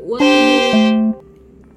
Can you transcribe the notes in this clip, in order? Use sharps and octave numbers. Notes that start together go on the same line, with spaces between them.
D4 G4 C5
A3